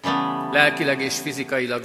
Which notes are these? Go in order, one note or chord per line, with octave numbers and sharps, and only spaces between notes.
C#3 E3 G3 A3 B3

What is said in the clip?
lelkileg és fizikailag